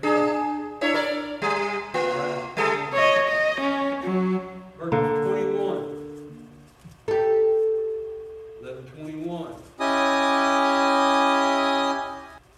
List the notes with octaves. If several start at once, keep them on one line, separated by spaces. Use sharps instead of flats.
D4 G#4
D4 E4 C#5
A#4 D5
G3
A#3 F4
G3 A4
C#5 D#5
D#5
C#4
F#3
D3 A#3
G4 A4
C#4 E4 G4 D#5 G#5 D#6